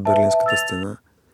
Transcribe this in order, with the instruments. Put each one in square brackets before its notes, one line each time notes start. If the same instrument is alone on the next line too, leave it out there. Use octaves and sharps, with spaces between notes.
[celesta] B4 E5 A5
E6 A6 F7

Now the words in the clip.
Берлинската стена,